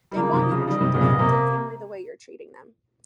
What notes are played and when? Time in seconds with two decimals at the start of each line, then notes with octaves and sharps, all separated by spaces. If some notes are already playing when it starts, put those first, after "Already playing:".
0.11 G3
0.15 C#3 F3 A#3
0.33 C3 D#3
0.42 D#5
0.50 C#3 F3
0.67 D#3 G3 D#5
0.80 C3 D#3
0.94 A#2 C#3 D#5
1.01 C3
1.06 A#2
1.19 C3 A#3